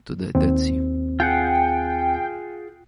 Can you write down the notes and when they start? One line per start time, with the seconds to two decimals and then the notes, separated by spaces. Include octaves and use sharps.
0.35 D#2 C4
1.20 F4 G#4 F#5 G5